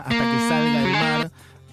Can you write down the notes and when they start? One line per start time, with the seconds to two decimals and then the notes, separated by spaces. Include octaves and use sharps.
0.11 A#3
0.85 F#3
0.93 G#3
1.02 A#3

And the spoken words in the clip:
hasta que salga el mar,